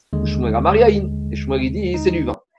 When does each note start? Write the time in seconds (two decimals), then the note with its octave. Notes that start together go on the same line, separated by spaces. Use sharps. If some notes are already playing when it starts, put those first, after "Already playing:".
0.13 D#2 D3 G#3
1.94 D#4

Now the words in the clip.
Ou Shmuel Amariaïn. Et Shmuel, il dit, c'est du vin.